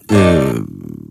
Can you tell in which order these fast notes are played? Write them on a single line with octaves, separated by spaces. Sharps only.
A4 F4 D5 D#4